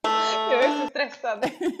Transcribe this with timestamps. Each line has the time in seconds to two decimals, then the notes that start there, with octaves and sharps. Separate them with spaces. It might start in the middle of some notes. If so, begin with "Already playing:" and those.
0.04 A3
0.62 D4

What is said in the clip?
Jag är så stressad